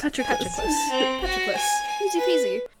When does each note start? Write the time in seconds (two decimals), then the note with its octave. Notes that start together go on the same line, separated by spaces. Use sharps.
0.18 G#5
0.56 A5
0.90 C4
1.22 F#4
1.55 G#5
1.87 G#5
2.18 B4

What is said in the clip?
Patroclus. Patroclus. Patroclus. Easy peasy.